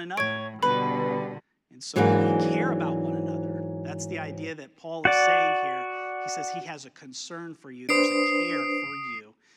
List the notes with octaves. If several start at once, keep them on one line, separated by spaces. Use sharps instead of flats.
A2 C#5 G#6 D7
B2 D3 G3 B3 B4 B5
G#2 E3 F#3 G#3 A#3 D4
F#4 D5
D4 B4 C5 D#6 C7 D7